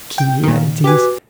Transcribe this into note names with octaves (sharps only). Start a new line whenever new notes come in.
G5
A#2 D#3
F#4 G4 B4 G#5 D6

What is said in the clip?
qui disent